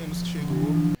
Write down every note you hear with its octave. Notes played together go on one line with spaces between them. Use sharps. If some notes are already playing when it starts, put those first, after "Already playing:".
Already playing: F3
D3
E3
F3
F3